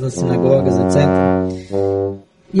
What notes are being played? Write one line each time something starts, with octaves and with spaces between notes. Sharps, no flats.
F2
F#2
G2